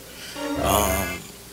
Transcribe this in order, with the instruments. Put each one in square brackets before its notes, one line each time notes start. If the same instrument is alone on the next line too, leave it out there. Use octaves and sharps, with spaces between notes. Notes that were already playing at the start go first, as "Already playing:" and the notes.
[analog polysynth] C#4 D4 A#4 A#5
D2 G#2 C3 C5 E5 F5
D6 F#6 G#6 C7 D7 E7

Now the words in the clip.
Um,